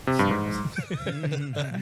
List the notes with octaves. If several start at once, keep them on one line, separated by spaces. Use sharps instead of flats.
C3
G2
G#2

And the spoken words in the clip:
Sim, com certeza.